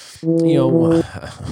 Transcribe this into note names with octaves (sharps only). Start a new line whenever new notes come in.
E3
E3